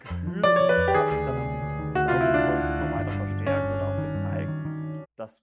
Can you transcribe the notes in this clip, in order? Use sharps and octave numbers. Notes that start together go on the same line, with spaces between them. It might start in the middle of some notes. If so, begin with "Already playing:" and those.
F2
F3
F3 D5
C#5
F3
B4
F2
G4
D#3 G#4
D2
C3
D2
D2
D#3
D2 F#4
F4
C3
E4
D2
D4
D2
D2
D#3
G1
G2
G1
G1 C#4
G1
G1
D#3
G2
D#3
D#3
D#3